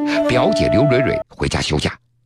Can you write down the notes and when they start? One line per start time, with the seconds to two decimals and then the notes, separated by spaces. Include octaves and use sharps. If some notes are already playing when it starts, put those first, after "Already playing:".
Already playing: D4
0.15 E5
0.23 D5
0.33 E5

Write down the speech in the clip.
表姐刘蕊蕊回家休假，